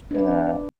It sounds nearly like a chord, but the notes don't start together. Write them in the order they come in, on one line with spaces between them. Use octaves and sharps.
D4 B4 D5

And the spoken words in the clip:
uh,